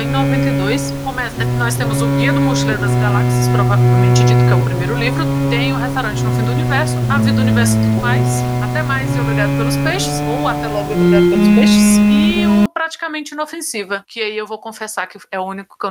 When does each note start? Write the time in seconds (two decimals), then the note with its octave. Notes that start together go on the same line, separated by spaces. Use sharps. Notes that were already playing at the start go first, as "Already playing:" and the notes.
Already playing: C#3
1.33 B2
1.81 C#3
2.77 B2
3.72 B2
4.68 C#3
6.12 B2
7.07 A2
8.03 B2
8.98 C#3
9.94 D3
10.90 F3
11.38 G#3
12.33 G#3